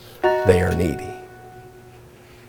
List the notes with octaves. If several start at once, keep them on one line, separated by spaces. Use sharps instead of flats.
F#4 D#5 A#5 A6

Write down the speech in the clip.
they are needy.